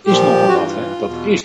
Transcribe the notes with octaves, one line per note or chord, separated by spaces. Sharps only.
A#2 F3 G4
F#4
G2 E3 F4
E2 B2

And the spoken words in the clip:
is nogal wat, hè? Dat is